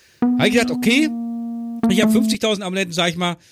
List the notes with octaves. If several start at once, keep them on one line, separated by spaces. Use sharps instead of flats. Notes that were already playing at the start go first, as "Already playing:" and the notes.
B3
A#3
A#3
A3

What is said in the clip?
Habe ich gedacht, okay, ich habe 50.000 Abonnenten, sag ich mal,